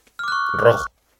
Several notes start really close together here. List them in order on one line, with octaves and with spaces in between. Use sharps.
F6 D6 F#6 C#6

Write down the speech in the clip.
rojo,